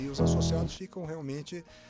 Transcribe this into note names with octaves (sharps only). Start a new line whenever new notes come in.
E2 B2 G#3